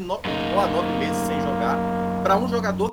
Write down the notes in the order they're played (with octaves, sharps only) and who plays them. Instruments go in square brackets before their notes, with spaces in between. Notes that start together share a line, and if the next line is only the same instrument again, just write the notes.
[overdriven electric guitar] F#2 D#4 [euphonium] A#3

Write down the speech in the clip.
no, ou há nove meses sem jogar para um jogador